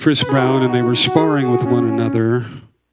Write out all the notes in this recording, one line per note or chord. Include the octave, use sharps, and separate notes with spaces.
B4
G#4
F#4
D#4
F#4
F#4
G#4
F#4
C#4
C#4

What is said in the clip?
Chris Brown, and they were sparring with one another